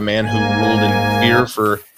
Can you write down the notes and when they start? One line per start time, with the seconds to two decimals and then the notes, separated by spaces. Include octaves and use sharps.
0.22 G#2 A#3 G#5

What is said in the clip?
man who ruled in fear for